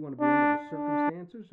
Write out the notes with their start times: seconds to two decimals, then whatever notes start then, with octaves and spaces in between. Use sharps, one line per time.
0.21 D4
0.70 D4